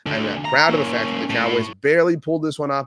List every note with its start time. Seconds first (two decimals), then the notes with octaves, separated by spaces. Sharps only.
0.06 D2 D3
0.45 A#5
0.69 A#3 C#4
1.30 A2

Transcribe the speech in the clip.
I am not proud of the fact that the Cowboys barely pulled this one off